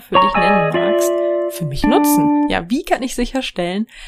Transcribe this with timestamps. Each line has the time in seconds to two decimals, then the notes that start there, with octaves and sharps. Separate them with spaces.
0.15 C#5 A#5 C#6
0.35 G#4 D5 D#5 G#5 E6
0.74 F4 D5 E5
1.84 D4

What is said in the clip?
für dich nennen magst, für mich nutzen? Ja, wie kann ich sicherstellen,